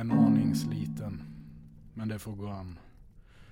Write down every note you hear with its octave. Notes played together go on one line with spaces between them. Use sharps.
D#3 A3 A#3 C#4